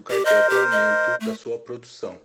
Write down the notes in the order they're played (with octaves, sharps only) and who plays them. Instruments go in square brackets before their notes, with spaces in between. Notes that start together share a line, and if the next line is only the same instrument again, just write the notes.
[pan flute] G4
[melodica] A#4 C5 [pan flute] D#5
[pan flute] G4
D#5
A3